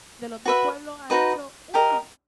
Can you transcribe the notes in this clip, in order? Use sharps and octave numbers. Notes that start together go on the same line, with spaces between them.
F#4 B4 E5
D#4 F#4 B4 D#5
G4 A#4 D#5